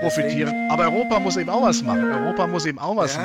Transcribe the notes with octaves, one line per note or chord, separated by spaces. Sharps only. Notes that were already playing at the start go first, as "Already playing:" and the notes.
Already playing: D#5
A#3
F5
C4
A#3
A#3 D#5
C5
A#4
G#4